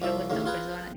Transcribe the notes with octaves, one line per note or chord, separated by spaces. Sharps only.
C2 F3 E5
D#2 A2 C#3
F4 G#4 B4